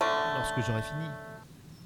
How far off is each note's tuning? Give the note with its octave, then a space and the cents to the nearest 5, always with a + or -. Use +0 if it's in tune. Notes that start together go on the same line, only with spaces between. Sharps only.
D3 +0 A3 +0 C#4 +0